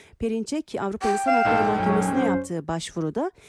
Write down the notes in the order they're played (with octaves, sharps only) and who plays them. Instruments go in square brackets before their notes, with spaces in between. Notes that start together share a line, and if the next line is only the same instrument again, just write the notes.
[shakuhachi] G5
[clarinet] F5 [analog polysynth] E7
[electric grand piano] A#1 G#2 A4
[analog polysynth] F#2 C#4 [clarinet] F#3
[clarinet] C5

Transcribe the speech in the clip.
Perinçek Avrupa İnsan Hakları Mahkemesi'ne yaptığı başvuruda